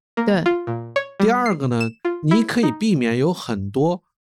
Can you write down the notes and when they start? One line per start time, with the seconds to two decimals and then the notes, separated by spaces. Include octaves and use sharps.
0.17 A#3
0.46 F4
0.67 A#2
0.96 C#5
1.20 G3
1.46 C7
1.81 E7
2.05 F4
2.31 E4
2.63 D#4